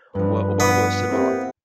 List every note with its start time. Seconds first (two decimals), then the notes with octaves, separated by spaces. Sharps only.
0.15 G2 F3 D4 B4
0.60 B3
1.11 A#3 C4 E4 G4